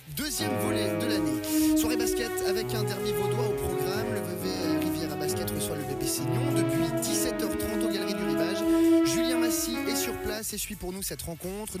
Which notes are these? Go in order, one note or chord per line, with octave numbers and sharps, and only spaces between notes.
F#4
G#2
E4
D#4
D#4
F#4
B2 G#4
B2
B2
C#3 F#4
G#2
F#2 D#4
F#4
G#2 G#4
F#4
E4
B2 E4
C#3
A#3
G#3 D#4
G#3 E4
G#3 E4
D#4
C#4 F#4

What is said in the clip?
deuxième volet de l'année. Soirée basket avec un derby vaudois au programme. Le Vevey Riviera Basket reçoit le bébé Seignon depuis 17h30 aux Galeries du Rivage. Julien Massy est sur place et suit pour nous cette rencontre.